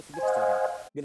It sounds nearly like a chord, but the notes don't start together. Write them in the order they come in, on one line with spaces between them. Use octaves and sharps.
G#5 C5 D#5 F#5 F5